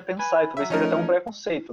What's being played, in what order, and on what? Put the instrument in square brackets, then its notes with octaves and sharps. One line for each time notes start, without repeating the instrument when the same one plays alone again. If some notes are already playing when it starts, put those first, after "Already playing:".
[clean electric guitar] B4 G#5
[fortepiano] F#3 E5
[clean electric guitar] F3 A3 [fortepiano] C#4 D#4 A#4